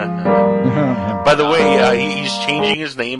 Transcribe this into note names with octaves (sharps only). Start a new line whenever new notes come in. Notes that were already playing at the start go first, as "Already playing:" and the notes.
Already playing: F3 G#3
G3 A#3
G3 A#3
G#3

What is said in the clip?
By the way, uh, he, he's changing his name.